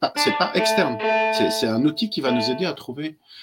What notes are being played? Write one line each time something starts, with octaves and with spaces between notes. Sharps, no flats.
D4
A3
A3
A3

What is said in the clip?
pas, pas externe. C'est un outil qui va nous aider à trouver.